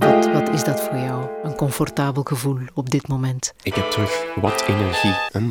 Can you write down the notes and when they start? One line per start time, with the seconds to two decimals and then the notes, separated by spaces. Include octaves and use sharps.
0.01 G#3 A3 F4 G4 G#4 D#5
3.71 G#2 E3 A3 D5 B5
4.08 E3
4.45 A2 C3 C4 G4 G#4
4.92 B3 G#4 D#5 A5